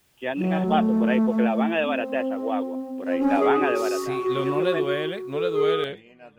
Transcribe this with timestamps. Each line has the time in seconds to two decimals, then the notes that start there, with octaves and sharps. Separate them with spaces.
0.37 F#3
0.66 A3
1.82 C4
3.00 C4
3.18 C#4
3.39 G#4
3.58 F#4
5.33 A4
5.52 G#4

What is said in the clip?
que anden al paso por ahí porque la van a desbaratar esa guagua por ahí, la van a desbaratar. Sí, lo, no le duele, no le duele.